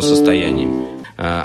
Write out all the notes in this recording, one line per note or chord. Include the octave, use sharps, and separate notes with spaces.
D3
C2